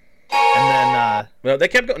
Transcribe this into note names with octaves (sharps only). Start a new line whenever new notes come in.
A#4 C5 C#5 G#5 A#5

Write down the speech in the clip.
and then uh, No, they kept going.